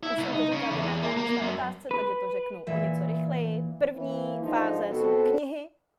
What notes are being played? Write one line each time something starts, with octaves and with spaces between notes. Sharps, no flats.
E4
C2
D#4
C#3
E2
E2
A#3
A#3
A#3
F#2
B4
A#2 E3 E5
E3 A#3
G#2 D#3 F3 D4 D#4
B2 C4 F#4 A4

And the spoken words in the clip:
Už jsem to říkala v jedné téhle otázce, takže to řeknu o něco rychleji. První fáze jsou knihy,